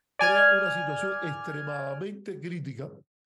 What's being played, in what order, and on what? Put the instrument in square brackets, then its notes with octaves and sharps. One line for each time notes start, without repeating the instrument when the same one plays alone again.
[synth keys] D5 G#5 F6 G#6